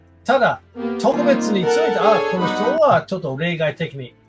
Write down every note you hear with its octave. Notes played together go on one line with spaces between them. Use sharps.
A#3 B3 G4
D#3 G3 A#3 C4 D#4 F4
A4 A#4 F#5 A5
D4 G#4 A4 C#5 G#5
F#3 G3 B3 D#4 F#5 B5